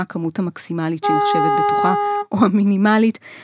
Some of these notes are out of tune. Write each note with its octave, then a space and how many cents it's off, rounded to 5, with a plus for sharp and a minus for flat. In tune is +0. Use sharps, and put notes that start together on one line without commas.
G#4 -20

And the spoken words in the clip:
הכמות המקסימלית שנחשבת בטוחה, או המינימלית,